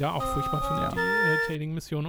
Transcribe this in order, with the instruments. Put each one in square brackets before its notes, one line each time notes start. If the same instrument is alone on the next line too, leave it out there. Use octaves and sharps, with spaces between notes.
[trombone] C4 [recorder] D#6
[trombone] C#4
[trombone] A#4 [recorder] A6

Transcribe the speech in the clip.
da auch furchtbar finde, ja. die äh, Tailing-Mission.